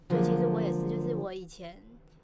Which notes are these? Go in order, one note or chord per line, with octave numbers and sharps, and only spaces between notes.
D3 F3 F#3 G#3 A#3